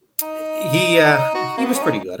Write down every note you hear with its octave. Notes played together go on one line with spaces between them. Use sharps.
D#4
F#4
A#3
B3
C#4
D#4